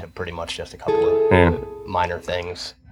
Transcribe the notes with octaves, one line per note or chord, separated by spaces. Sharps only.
E4 G#4 A4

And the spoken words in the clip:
to pretty much just a couple of Yeah, minor things.